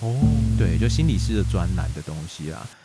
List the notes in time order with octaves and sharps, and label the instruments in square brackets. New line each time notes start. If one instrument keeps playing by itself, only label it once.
[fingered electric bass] C2 F#2 A2 A3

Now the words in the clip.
哦，对，就心理师的专栏的东西啦，